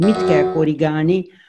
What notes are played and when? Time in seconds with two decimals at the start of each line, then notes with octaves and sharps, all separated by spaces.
0.03 G2
0.15 F#2
0.28 F#2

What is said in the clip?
mit kell korrigálni,